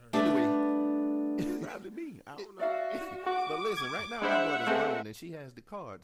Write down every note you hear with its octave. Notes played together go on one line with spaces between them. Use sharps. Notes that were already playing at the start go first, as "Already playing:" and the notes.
G3 A3 B3 D4
F#4 D5 E5 F5
F#4 D6
G#6
G#3 D4 E4 C5 E5 F#5
G#3 A3 C4 A4 B4 F5